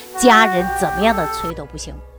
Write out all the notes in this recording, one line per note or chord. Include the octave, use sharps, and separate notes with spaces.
F#4
G4
A4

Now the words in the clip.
家人怎么样的催都不行。